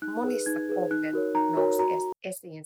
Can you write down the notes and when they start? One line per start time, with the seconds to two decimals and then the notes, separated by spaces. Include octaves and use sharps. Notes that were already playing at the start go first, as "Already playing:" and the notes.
0.02 D#4 F#6
0.24 G#4 B4
0.46 D#4 G#6
0.69 G#4 B4
0.91 D#4 F#6
1.13 F#4 A#4 C#5
1.34 D#4 A#5
1.57 F#4 A#4 C#5
1.79 F#4 A#5